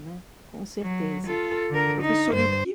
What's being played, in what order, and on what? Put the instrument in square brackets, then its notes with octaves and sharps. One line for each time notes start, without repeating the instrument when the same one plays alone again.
[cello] F#3
F4 A4
D3 A#4
D#4
G2 C5